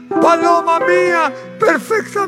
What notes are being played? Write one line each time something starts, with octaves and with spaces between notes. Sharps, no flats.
G4
E4
G4
C5